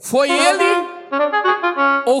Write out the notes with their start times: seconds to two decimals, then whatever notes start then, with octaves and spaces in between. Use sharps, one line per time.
0.30 F4
0.37 C#4
0.45 D4
0.59 F4
1.12 C#4
1.19 D4
1.33 G#4
1.45 F#4
1.48 G#4
1.63 F4
1.78 C#4